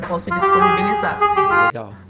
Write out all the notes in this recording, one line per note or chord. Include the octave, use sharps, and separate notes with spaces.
F4
G4
G4
G#4
G#4
G4
F4